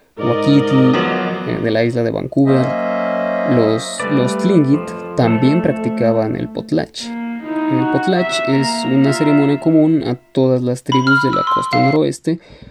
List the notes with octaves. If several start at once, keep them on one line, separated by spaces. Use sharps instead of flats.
G#2 A#4 D5 D#5
F3 F#3 B3
F#3 A#3 C#4 C5 D#5 E5
G3 A3 B4 D5
F2 F3
A3 A4
A#3
D#4 E4
F#4
E5
A#3 A#5
F4 E5
B5
F6
E6
C6
F5